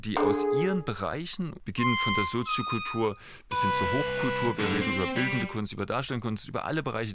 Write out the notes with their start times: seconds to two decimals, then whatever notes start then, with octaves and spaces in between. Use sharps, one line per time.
0.17 D3 G#4
1.79 C6
2.47 D#6
3.52 C2 B4
4.60 F#2 D3
4.81 C4
5.16 G3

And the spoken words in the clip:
die aus ihren Bereichen, beginnen von der Soziokultur bis hin zur Hochkultur, wir reden über bildende Kunst, über darstellende Kunst, über alle Bereiche,